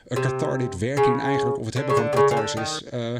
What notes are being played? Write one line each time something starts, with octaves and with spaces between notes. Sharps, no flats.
C3
C#3
D3
C#3
D3
C3
C#3
C#3
D3
D#3